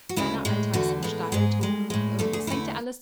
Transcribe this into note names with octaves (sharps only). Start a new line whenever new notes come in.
F#4
D2 C#3 G#3 E4
A2 G#3
E2 D3 A3 F#4
A2 E3 G#3
G#2 G#3 G#4
A2 G#3
A2 G#3
E2 D3 A3 A4
G#4
E2 D3 A3 E4